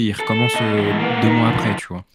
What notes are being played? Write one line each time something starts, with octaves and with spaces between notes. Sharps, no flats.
A4
A#2 D#5
E3 G#3
A#3 B3
D#4 A#4
D3 F3